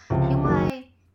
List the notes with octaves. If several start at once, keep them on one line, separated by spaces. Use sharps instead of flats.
C#2 C3 F3
F#1 D#3 F#3